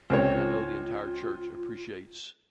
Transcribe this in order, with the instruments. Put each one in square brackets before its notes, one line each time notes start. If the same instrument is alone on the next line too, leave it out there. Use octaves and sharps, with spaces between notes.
[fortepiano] C#2 C4 C#5 [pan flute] F4